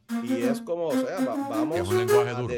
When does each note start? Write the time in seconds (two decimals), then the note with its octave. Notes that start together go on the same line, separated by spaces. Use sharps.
0.09 A#3
0.27 C4
0.40 C4
0.46 A#3
0.91 C4
1.17 C4
1.32 D#4
1.36 C#4
1.53 D#4
1.72 F4
1.90 F#4
2.08 G#4